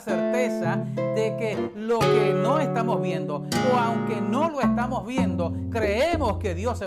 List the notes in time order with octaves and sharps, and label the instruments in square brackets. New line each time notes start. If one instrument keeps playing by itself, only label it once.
[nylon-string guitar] A3 F4 E5
[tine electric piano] C3 E3 G#3
[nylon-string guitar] E4 C5
G2 A#3 F4
[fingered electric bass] D3 [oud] F#3 G#4
[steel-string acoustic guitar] A#2 G#3
[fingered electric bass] C2 [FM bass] A3
[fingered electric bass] F#2 A2 C4 [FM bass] F#3
[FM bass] D#2
[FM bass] B1 [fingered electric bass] F2